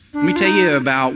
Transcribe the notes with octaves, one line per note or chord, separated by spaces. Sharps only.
D4
F4
D#4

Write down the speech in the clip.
Let me tell you about